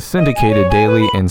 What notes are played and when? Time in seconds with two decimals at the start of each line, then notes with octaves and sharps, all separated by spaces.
0.18 D#5
0.36 G#5
0.50 C#5
0.70 G#5
0.87 B4
1.01 B5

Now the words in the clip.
syndicated daily and